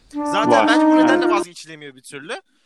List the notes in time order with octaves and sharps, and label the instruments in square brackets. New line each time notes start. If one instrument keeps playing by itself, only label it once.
[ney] D4
D#4
F4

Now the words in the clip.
Zaten Var, bence bu nedenle evet. vazgeçilemiyor bir türlü.